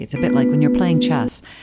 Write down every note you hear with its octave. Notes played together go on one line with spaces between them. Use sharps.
A3 B3 D4 F4 B4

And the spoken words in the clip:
It's a bit like when you're playing chess